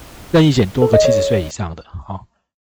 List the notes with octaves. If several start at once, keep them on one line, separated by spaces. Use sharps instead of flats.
A4
D#5
C#5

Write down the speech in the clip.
任意险多个七十岁以上的，好，